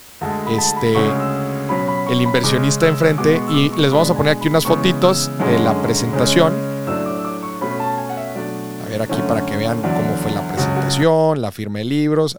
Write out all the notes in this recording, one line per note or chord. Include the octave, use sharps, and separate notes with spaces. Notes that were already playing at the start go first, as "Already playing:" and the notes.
D2 D3 G#3 A5
B5
A5
B5
D2 C#3 G#3 C#4 C#6
E6
B2 F#3 C#4 B5
B5
C#6
B5
C#3 G#3 C#4 D6
E6
B2 G#3 B3 D6
C#6
E6
D6
C#6
B2 G#3 B3 D4 B5
G#5
B5
C#3 E3 G#3 B3 C#6
E6
F#2 D3 G#3 C#4
C#3 G#3 C#4
A2 F#3 A3 D4 E6
D6
E6
D6
C#6
B2 A3 C#4 B5
A5
G#5
F#5
E5
B2 F#3 A3 D4 D5
F#2 D3 A3 C#4
E2 D3 F#3 D5
C#2 C#3 F#3 F#4
F#4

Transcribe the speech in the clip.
Este, el inversionista enfrente. Y les vamos a poner aquí unas fotitos de la presentación. A ver aquí para que vean cómo fue la presentación, la firma de libros.